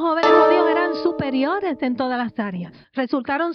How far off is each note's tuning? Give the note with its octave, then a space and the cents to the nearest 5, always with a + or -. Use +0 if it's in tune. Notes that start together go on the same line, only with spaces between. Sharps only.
D#4 +0 A4 -5 D5 +0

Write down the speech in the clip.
jóvenes judíos eran superiores en todas las áreas, resultaron